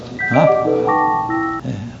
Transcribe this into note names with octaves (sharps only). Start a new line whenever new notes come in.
F#5 G6 B6
D5 D#5 D7
G4 F#5 D6
D#4 A4 B4
F#5 G5 A5 C#6 D6 A#6
E4 G5 E6 A#6